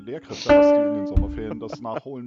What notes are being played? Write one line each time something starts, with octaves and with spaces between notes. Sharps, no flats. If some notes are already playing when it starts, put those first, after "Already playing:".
Already playing: C#4
D4
D4